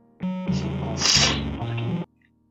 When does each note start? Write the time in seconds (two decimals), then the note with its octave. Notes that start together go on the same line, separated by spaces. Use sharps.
0.23 F#3
0.48 E2 C#3 F#3 G3
1.15 C#2 F#2 C#3 A3
1.61 A#2
1.88 E3 F#3